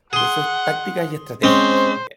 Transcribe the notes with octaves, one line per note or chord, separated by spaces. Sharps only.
G#4 F#5 C6
G#3 C4 C#4 C5